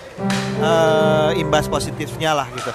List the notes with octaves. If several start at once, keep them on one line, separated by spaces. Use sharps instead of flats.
C2 C3 G3
A3
C2 C3 G3
C2 A#2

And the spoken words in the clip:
eh imbas positifnya lah gitu.